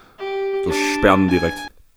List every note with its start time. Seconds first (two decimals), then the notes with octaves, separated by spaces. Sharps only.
0.19 G4
0.69 D4
1.28 G#5